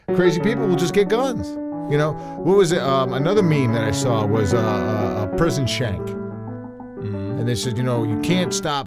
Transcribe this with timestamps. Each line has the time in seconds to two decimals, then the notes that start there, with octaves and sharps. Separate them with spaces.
0.08 F#3
0.24 A4
0.40 C#3
0.57 F#4
0.74 F#4
0.90 F#3
1.06 D4
1.23 D4
1.39 D4
1.56 D4
1.72 E3
1.88 G4
2.04 E3
2.21 C#4
2.38 F#3
2.54 F#3
2.71 F#3
2.87 F#3
3.03 G4
3.20 D4
3.36 A2
3.52 A2
3.69 C#3
3.85 C#3
4.02 G3
4.18 C#3
4.34 B3
4.51 F#3
4.67 B3
4.83 E4
5.00 F#3
5.17 C#4
5.32 F#3
5.49 E4
5.65 A2
5.81 A2
5.99 G3
6.14 A2
6.31 A2
6.47 B3
6.64 B3
6.80 B3
6.97 G3
7.13 D4
7.29 G4
7.46 G3
7.63 A3
7.79 A3
7.96 D3
8.11 A3
8.28 B2
8.45 G3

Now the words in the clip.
Crazy people will just get guns. You know what was it? Um, another meme that I saw was uh, a, a prison shank. Mm-hmm. And they said, you know, you can't stop.